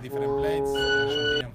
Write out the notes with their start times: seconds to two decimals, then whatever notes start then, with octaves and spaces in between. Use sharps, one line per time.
0.11 C#3
0.77 F#6
1.10 D3 F#6